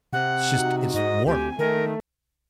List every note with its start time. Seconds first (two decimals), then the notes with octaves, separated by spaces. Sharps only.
0.13 C3 F#5
0.52 D#4 F#4
0.94 G#2 D#5
1.26 D2 C4 G4 G#5
1.59 D#3 A3 A#4